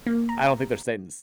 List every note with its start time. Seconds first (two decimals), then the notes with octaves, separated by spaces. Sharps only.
0.07 A#3
0.29 A#5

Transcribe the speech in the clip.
I don't think they're sitting.